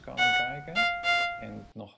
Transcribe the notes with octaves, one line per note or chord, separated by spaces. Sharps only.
F#5
F5
F5